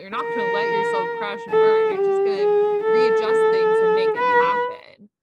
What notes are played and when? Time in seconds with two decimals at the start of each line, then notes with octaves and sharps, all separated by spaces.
0.16 A#4
1.50 A4
1.94 G4
2.39 G#4
2.83 A4
3.28 A4
4.17 B4